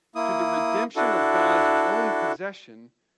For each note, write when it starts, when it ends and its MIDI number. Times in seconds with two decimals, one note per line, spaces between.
0.15 0.84 58
0.15 0.84 64
0.15 0.84 87
0.96 2.32 62
0.96 2.32 64
0.96 2.32 66
0.96 2.32 69